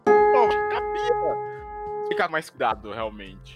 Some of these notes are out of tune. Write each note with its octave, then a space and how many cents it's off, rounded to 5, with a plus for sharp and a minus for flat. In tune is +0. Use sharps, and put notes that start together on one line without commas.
G#4 +15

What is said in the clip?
que cabia ficar mais cuidado, realmente.